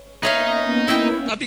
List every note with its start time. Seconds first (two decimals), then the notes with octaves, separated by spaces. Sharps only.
0.23 A#3 B3 C#4 D#4 B4 C#5 E5 F5
0.88 E4 E5 G5